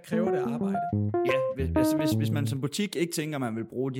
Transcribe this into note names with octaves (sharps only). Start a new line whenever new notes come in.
A3
F#4
A#3
G3
F5
G#2
F4
C5
E2
D#4
D#4
A2